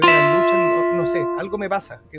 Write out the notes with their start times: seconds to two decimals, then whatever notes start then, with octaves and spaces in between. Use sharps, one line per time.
0.03 F4 E5